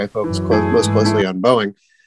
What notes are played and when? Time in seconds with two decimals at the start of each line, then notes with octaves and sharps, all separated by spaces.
0.24 F#2 E3
0.51 A3 E4 G#4
0.78 G#2 E3
1.05 A3 E4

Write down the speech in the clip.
I focus close, most closely on Boeing,